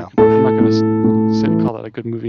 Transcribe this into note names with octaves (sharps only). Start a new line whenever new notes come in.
A2 A4
A2
A2
E3